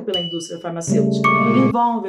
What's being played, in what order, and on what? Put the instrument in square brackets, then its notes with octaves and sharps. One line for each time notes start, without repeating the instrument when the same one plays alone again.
[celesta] F#7
[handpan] C#3 G3 A3
[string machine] A#2 G#3 A#3 [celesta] C#6 D6 C#7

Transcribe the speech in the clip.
pela indústria farmacêutica. Envolve